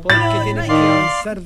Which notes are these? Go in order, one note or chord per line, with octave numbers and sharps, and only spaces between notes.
A2 B5 A6
D#3 D5 F5 C6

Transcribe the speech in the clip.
Porque Pero no hay- que avanzar